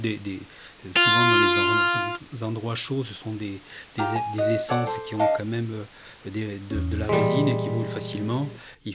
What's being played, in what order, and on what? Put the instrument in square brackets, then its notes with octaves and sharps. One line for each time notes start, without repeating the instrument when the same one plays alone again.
[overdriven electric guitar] F4
[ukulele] F4 G4 G5 A#5
G#5
F#4 D#5
A4 C#5 D5 F#5
A4 C5
D4 D#5 F5 A5
[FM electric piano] E2 C#4
[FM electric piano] A#2 E3 B6 [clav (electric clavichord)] G3 G#3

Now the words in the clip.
des, souvent dans les endroits chauds, ce sont des, des, essences qui ont quand même euh, de, la résine et qui brûlent facilement. Il